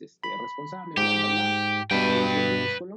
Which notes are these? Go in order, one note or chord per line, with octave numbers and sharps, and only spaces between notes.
B5
G#2 G4
G2 B2 B4 G5